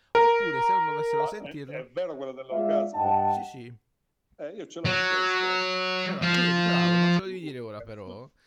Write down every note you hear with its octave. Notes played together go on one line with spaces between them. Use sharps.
A#4
G#3 F4 D5 E5
G2 D#5 F#5 G5 A5
F#3
F3